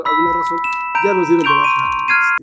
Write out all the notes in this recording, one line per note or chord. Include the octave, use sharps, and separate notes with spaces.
B5 E6 B6
E7
A#5 G6 D7
C6 C#6 G6 D7 F7
D#7
F6 G#6 C7 D#7